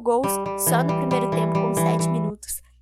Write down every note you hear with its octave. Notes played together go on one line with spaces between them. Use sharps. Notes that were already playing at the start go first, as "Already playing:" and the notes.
G3
G3
E3
G3
G3
E3
G3
E3
E3